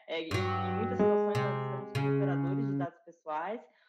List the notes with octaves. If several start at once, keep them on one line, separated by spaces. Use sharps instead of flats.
G2 F#3
G#3
C3
C#3